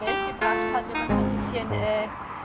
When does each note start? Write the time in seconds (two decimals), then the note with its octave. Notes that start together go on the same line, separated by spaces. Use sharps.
0.07 G4
0.41 A3 F4
0.95 D#4
1.09 G#1 C#2 G#3 C4
1.70 G#2